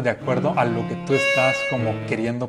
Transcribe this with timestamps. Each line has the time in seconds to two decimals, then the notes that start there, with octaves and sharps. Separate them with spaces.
0.19 G#2 C#3 F#3
0.59 F3
1.11 C#5
1.77 A2 D#3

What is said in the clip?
de acuerdo a lo que tú estás como queriendo